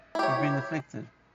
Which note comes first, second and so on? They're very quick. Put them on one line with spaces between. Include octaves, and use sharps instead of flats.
E4 G4 C#5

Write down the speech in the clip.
who've been afflicted,